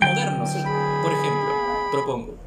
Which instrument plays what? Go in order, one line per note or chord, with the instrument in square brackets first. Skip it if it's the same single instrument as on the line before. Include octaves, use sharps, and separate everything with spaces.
[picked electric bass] D3 F#3 [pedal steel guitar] G5
[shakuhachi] G#4 [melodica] B5